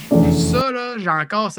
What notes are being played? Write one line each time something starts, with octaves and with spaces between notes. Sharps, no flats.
F1 E2 D3 A3 C#4 D5